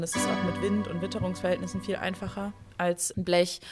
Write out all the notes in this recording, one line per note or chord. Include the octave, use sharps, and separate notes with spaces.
G2 B3 D5 B5 C#6 G#6